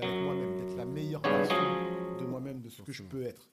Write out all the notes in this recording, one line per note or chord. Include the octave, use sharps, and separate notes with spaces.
F#2 F#3
G#1 G2 C#3 B3 D4 C#5
F3 F#3 G#3 C#4 G#4 D#5